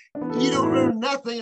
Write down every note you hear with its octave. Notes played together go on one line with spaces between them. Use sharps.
D4
E3 B3
A4
E3 F#4 B4
A2
E4
A2 D4 F#4